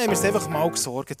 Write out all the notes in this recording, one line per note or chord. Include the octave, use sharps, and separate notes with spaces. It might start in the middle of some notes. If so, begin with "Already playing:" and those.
G#2 D#3 F3 A#3 G4 C#6
A2 F5